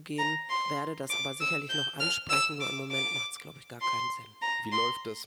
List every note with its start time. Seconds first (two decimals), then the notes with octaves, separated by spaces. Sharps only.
0.18 A#5
0.49 C6
1.10 D6
1.40 E6
1.69 G6
2.00 F6
2.29 E6
2.61 D6
2.91 D6
3.81 C6
4.42 A#5
4.72 C6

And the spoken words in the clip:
gehen, werde das aber sicherlich noch ansprechen, nur im Moment macht es, glaube ich, gar keinen Sinn. Wie läuft das